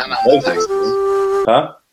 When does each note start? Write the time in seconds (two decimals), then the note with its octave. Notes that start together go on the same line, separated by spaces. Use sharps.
0.16 G5
0.29 F5
0.42 C5
0.55 A4
0.68 G4